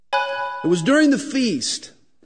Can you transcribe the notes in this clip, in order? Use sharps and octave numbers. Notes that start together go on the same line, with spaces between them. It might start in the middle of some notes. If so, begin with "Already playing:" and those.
C#5 G#5 B5 F#6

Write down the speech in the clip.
It was during the feast